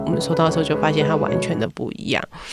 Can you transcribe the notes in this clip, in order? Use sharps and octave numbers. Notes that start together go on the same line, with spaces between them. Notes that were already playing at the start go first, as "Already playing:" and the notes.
Already playing: C#2 B2 G#3 E5
B4
C#2
B4
C#2
C#5
G#3 B4
G#3 B4
B2 C#5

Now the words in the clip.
我们收到的时候就发现它完全的不一样。